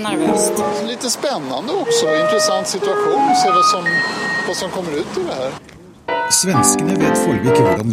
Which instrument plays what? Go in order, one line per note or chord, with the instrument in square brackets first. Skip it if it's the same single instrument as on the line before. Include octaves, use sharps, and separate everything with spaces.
[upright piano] D#3 F4
F3 G3 A#3 G#4 A4 D#5
G#3 G#4 D5
[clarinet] A#4
D#5
G#4
C#4
F#5
D#6
[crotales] A#6
[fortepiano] B4 E5 A#5
[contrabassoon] G2 [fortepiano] B3 G#5 D6
[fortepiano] F3 A3 C4
[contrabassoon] A#1 [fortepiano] A#4 E5 A#5
[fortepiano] F3 E5